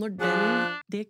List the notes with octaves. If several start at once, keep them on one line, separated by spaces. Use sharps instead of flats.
F3 D4 G#4 F#6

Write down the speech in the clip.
når den, det